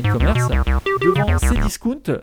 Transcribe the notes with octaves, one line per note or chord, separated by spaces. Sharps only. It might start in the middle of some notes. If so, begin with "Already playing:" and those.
G#2
C#2
B2
C2
C2
G4
G4
C#3
E2
C2
D1